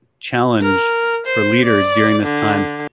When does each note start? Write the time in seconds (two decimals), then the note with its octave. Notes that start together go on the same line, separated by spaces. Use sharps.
0.62 A#4
1.26 C5
1.65 D5
2.23 D3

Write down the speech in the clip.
challenge for leaders during this time.